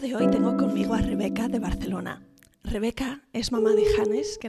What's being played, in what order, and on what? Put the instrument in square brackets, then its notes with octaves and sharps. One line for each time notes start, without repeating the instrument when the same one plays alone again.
[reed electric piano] G3 C4 C#4 E4 B4 E5
[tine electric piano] G#4 A4